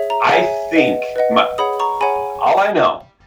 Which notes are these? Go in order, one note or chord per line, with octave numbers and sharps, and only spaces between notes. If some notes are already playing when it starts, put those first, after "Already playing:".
Already playing: G#4 C#5 E5
A#5
G#4 C#5 E5 G#5
B4 D#5 F#5
B4 D#5 F#5
G#4 C#5 F#5 B5 D#6
A#5 C#6
G#4 C#5 F#5 G#5 B5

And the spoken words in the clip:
I think my all I know